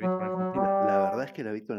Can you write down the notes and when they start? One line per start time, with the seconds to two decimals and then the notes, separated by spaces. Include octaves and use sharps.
0.02 F#3
0.20 F#3
0.36 F#3
0.54 G3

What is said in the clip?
Bitcoin Argentina? la verdad es que la Bitcoin